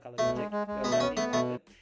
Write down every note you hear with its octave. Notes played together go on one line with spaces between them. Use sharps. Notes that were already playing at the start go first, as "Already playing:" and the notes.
B2 A3
G#3
G#3
G#3
B2 B3
A3
B3 C#4
A3 B3
B2 A3